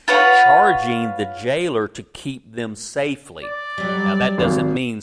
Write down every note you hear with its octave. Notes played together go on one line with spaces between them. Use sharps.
F4 B4 C#5 F#5
D5
F#3 G3
G#1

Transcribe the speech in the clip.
charging the jailer to keep them safely. Now, that doesn't mean